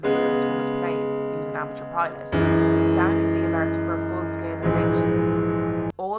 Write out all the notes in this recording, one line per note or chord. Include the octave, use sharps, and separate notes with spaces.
C#3 G#3 B3
F#2 E3 G#3
A#1 G#2 E3 G#3